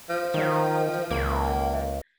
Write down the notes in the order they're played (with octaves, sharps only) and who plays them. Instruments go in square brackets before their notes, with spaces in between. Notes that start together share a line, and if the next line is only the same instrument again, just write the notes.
[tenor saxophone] F3
[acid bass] D#3
[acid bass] C#2 [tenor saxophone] A#3